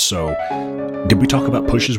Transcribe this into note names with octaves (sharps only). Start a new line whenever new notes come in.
D5
E5
F#5
C#3 G#3 C#4 G#5
D5
D5
F#2 C#3 G#3 C#4
C#5
D3 G#3 B3 D4 D5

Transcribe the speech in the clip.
So did we talk about pushes?